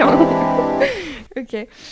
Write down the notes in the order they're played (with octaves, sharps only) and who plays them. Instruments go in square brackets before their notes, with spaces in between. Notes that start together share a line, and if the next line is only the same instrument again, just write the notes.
[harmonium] E3 G#3 C4 D4 E4 G4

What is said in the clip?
Hein. ok.